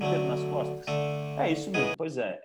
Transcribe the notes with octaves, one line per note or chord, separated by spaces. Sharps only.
D3 F#3 A3
D3 A3 A4
C#3 E3 G#3 B3 G#4